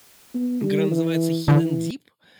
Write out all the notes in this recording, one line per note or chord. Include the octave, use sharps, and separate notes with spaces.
B3
G3
E3
D3 E3